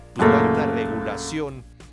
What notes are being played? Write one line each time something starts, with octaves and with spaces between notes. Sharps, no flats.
F#2 A#2 C#3 A3 A#3